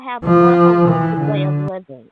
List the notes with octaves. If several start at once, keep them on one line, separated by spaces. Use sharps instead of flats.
F3
E3
D3